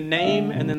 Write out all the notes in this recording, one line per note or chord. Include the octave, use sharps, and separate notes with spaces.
F5
D3 A3 E5
C3 G3